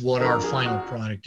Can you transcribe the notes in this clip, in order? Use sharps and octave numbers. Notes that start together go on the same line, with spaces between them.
F2 D3 A#4
G#4
F#4